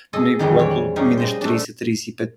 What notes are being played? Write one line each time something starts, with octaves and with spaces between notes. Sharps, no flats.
G#4 A4 D#5
F2 D#3 E3 G3 G#3 A#5
C#5 D5
G3 A#3 C#4 D#4 G#4
C5 D#5
A3 D4